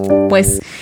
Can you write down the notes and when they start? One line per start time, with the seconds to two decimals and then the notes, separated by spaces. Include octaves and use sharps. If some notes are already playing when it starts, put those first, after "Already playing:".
Already playing: G2
0.10 D4 G4 D5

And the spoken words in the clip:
pues